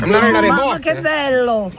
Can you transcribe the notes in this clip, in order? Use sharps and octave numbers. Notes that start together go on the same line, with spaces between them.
G#4
A3
E4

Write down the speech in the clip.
Andare nelle Mamma botte? che bello!